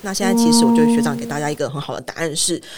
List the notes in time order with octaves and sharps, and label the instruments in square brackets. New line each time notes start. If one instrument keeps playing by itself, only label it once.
[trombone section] A#3